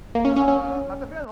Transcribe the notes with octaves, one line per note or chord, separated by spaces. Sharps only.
A#3
C#4
C#4
C#4